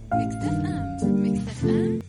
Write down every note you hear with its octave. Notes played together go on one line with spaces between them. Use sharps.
A1 F5
G2 D#3
F#2
D3 G3 A#3
E1
E2 C3 F3 A3